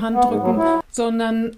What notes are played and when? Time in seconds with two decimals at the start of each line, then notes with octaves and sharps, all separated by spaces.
0.13 B3
0.26 G#2
0.42 F#3
0.56 E4